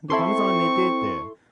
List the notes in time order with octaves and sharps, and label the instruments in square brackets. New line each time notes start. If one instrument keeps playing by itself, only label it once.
[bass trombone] C4 [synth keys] E4 A4 C6 [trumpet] C#6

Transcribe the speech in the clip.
で、神さんは寝てて、